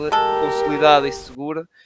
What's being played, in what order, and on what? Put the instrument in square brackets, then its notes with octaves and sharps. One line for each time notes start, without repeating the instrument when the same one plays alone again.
[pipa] G#3 A4 [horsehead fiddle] G4 A#4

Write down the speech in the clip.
consolidada e segura